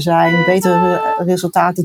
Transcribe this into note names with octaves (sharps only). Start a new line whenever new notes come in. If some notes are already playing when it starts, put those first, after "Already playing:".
E3 B3 F4 B4 B5
A4 A5